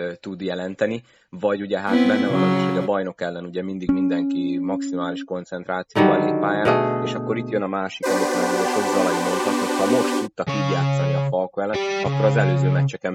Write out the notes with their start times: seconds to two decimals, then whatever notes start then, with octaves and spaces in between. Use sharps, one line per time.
1.89 B3 C4 E4
2.26 C#3 F#3
3.89 C#4
5.95 D3 D#3 F#3 G3
6.65 B2 A3 G#4
8.03 B3 D4 F#4 G4 B4 C5
10.47 C#3 C#5
11.74 G3 G4
12.05 C#3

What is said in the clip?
tud jelenteni, vagy ugye hát benne van az is, hogy a bajnok ellen ugye mindig mindenki maximális koncentrációval lép pályára, és akkor itt jön a másik, amit meg ugye sok Zalai mondhat, hogy ha most tudtak így játszani a Falko ellen, akkor az előző meccseken